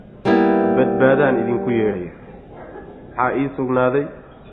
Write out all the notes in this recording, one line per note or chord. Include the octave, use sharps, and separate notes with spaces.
G3 A#3 B3 E4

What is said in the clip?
badbaadaan idinku yeedhayo. Maxaa ii sugnaaday?